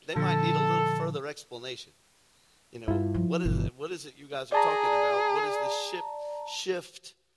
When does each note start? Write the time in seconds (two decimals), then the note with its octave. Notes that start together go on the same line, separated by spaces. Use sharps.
0.16 A#2 D3 F3 A4
2.88 G2 B3 E4 F4
3.14 F3
3.45 G1 B2 E3
4.52 G#4 D5 A5 A#5